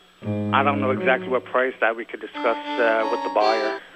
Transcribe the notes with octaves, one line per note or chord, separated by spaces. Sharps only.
G#2
F#3
D4
D4 A4
C#4 A#5
E4 G4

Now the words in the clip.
I don't know exactly what price that we could discuss uh, with the buyer.